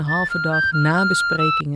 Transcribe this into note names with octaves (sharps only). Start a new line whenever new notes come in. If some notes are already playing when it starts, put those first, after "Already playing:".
A6
F6
G6
F6
F6
E6